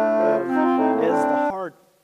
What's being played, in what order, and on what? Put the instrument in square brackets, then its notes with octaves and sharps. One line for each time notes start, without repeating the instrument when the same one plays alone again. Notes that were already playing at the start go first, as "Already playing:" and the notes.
Already playing: [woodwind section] A2 D4 [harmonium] A3
[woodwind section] F3
C4
[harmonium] D#4
F4
[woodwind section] A2 [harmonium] D#4
[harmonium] A#3
[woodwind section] C4 [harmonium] D4